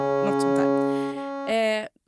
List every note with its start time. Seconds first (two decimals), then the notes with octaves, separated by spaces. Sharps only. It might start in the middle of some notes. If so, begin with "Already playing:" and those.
Already playing: C#3 C#4
1.15 C#4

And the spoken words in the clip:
Något sånt där. Eh,